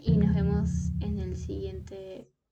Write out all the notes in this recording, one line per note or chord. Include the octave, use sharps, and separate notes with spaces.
D1 E2 C#3 F3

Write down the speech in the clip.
y nos vemos en el siguiente,